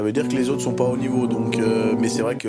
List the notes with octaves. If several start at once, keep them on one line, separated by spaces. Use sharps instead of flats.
B2 B3
F#3
B2
F#3
A#2
G3
A#2 B3
G3 A#3
B2
A#3
G3
B2 B3
G3
C#3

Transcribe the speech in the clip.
veut dire que les autres sont pas au niveau. Donc, euh, mais c'est vrai que